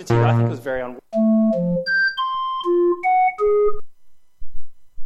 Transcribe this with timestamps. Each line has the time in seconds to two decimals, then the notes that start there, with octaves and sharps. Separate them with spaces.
0.10 A#2
1.15 A3
1.55 F3
1.86 G6
2.17 C6
2.65 F4
3.04 F#5
3.39 G#4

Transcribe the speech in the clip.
it to you that I think it was very unwise.